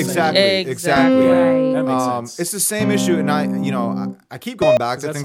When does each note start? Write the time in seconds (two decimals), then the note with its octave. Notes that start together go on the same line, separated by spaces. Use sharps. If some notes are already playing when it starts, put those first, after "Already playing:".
Already playing: C3 F#3 B3
0.96 C4 C5
2.79 B2 G3 C4
4.62 D#5